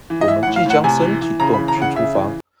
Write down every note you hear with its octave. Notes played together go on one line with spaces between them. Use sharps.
E3
D#5
E3 E5
F#5
A2
F5
A2 F#5
C3 G#5
E3
E3
C#3 A#5
B5
E3
A#5
C#3 F#5
C#3 E5
E3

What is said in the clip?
我们即将身体动去厨房，